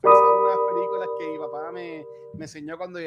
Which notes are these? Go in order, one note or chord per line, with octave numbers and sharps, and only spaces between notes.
G4 A#4 D5 B5 D#6